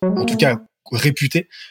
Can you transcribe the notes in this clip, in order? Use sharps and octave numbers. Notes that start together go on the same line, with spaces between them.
F#3
G#3
F#4
A#3
A3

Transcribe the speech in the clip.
en tout cas réputé,